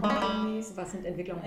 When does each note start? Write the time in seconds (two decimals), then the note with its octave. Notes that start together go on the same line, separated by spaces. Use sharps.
0.04 G#3
0.10 C#4
0.16 G#3
0.22 G3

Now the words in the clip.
kommt demnächst. Was sind Entwicklungen?